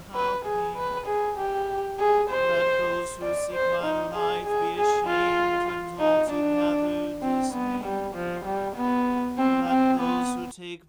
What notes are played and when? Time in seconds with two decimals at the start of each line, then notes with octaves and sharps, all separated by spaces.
0.15 B4
0.45 G#4
0.76 B4
1.07 G#4
1.37 G4
1.99 G#4
2.30 C5
3.22 D5
3.53 C5
3.84 D#4
4.14 G#4
4.46 G#4
4.76 G#4
5.07 F4
5.99 D#4
6.30 D4
7.22 C4
7.53 B3
7.84 G3
8.15 F3
8.46 G3
8.76 B3
9.38 C4
9.69 C4
10.00 B3